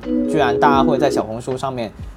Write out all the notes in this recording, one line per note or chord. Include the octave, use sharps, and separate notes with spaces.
B3 D#4 B4 C#5
G#4
B3 D#4 F4 F#4 B4
D#4 F4 G#4 A4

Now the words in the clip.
居然大家会在小红书上面